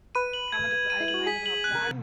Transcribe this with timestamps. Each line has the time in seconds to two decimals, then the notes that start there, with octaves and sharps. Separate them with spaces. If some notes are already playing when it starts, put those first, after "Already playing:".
0.15 B4 D#7
0.33 F#7
0.52 G#6
0.71 G#6
0.90 D#7
1.00 E4
1.08 F#7
1.14 F#4
1.26 G#4 B6
1.46 F#7
1.64 F#6
1.75 A#4